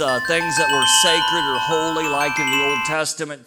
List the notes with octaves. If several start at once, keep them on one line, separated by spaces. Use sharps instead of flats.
C6 A6
G6
A5
A5 G6
C6 F#7
G7
A5 F#7
F#6
B5
F#6
A5
E6
A5
D6 E7
G6 D7
A5 C7
F#7
C6 E7
C6